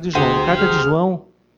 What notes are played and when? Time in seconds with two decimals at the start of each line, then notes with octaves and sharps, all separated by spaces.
0.15 D2 G4 G#4 C5 F#5 D#7
0.58 G#4 F6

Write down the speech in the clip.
de João. A carta de João